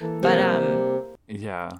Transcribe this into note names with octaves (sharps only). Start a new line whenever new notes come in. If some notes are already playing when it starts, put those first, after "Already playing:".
Already playing: E3 A#3 A4
C3 G3 A#3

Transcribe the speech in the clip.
But Yeah. um Yeah.